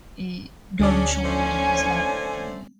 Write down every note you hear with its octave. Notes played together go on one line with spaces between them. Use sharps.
D2 C#4 D4 G#4
D3 A3 C5 G#5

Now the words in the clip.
e, görmüş oluyoruz bizler. E,